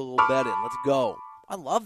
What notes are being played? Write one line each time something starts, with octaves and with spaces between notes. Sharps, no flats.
A5 B5 C#6 D6 F6